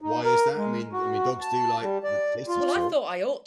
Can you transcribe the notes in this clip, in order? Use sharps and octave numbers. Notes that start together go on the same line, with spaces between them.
D#4
A#4
G#3
F#4
A5
G3
D5
F4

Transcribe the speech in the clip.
Why is that? I mean, I mean, dogs do like the taste of Well, I thought I ought